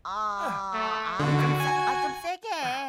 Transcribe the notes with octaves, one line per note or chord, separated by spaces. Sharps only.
A3
D3 F#4
G#5